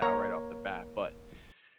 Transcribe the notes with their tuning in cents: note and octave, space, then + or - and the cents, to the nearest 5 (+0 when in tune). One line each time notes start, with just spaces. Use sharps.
A#3 +15 C#5 +0 A#5 +0